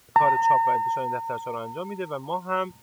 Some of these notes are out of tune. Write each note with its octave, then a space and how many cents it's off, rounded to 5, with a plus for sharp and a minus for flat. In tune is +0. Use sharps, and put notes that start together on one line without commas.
A#5 -40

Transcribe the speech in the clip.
کار چاپ و انتشار این دفترچه رو انجام میده و ما هم